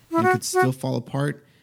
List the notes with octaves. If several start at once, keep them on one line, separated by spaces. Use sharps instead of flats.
E4
F#4
F#4